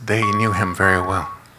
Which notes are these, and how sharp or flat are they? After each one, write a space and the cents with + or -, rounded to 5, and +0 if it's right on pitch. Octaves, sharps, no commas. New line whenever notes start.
C#6 +20
C#6 +0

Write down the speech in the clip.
They knew him very well.